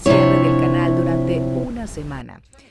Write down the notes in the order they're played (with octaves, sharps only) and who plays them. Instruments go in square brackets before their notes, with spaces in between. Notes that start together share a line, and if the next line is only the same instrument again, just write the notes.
[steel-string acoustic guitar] C3 F3 D4 E4 C#5